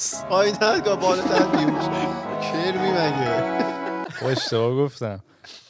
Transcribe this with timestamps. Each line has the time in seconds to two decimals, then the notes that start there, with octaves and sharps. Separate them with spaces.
0.12 D#2 C#3 G#3 C#4 E5
0.65 D#2 C#3 G#3 C#4 F#5
1.17 D#2 D#3 F#3 A#3 E4 G#5
1.59 G#5
1.70 D#2 D#3 F#3 A#3 E4 A#5
1.84 F#5
1.97 F#5
2.23 G#2 D#3 G#3 B3 E5
2.66 G#5
2.75 G#2 D#3 G#3 B3 F#5
2.88 A#5
3.02 G#5
3.15 F#5
3.26 F#3 C#4 E4 B4 E5
3.39 F#5
3.80 F#3 C#4 E4 B4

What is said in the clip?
پایین نگاه بالاتر بیهوش. کرمی مگه؟ اشتباه گفتم.